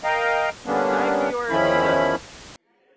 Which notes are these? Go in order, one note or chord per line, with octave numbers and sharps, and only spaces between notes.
A#4 D#5 F5 G5 A#5
D3 G3 A#3 B3 C#4 D4
E2 D#3 F3 C#4 E4 B5